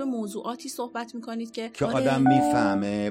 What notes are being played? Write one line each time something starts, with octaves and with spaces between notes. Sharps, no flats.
D4 F#5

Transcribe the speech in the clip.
موضوعاتی صحبت می‌کنید که که آره آدم می‌فهمه